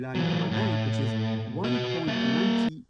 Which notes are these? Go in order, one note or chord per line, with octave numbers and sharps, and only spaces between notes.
E3 F#3
A2
F#4 D#5
A#3 E5